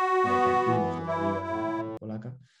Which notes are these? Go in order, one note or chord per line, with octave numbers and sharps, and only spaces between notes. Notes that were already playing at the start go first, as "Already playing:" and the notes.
Already playing: F#4
B3
E3
E4
A2